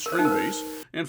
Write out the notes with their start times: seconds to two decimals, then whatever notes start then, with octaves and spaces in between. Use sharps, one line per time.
0.06 A#4
0.12 C5
0.19 D#4
0.25 A#4
0.32 B4